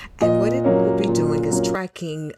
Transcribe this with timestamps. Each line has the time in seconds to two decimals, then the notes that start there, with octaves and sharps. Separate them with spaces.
0.21 A#2 D#5
0.64 F#3 A#3 C#4
1.08 A#2
1.50 F#3 A#3 C#4